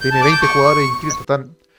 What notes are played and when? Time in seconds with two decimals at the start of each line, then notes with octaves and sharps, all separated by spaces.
0.01 G6
0.11 A5
0.21 D6
0.32 G6
0.42 C#6